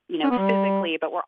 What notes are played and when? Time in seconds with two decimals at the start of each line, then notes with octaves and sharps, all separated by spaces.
0.23 C#4
0.31 B3
0.38 G3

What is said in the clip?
you know, physically, but we're